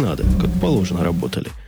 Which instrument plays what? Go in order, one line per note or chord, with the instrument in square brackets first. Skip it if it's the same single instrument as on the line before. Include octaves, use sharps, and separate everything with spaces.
[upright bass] F3 F#3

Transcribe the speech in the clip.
надо, как положено работали.